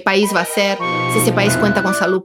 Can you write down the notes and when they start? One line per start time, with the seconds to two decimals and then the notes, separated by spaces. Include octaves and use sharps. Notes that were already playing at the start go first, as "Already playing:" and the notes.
0.23 A#4 D#5 G5 B5
0.80 B2 F3 D#4 G4 C#6
1.46 F1 E4 E5 F5 F#6
1.86 D5 D6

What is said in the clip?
país va a ser? Si ese país cuenta con salud